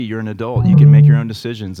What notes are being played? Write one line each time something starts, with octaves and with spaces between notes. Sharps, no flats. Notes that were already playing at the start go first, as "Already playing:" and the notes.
B2
F#3
D3